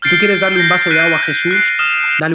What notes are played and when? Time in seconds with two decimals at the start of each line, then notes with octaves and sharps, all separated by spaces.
0.02 F6 G6 A6 C7 D7 G7
0.56 G6 A#6
0.91 F#6 G6 B6 C7 D7 D#7
1.26 G6
1.51 F#6 C7 D7
1.79 D#6 F6 E7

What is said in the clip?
Si tú quieres darle un vaso de agua a Jesús, dale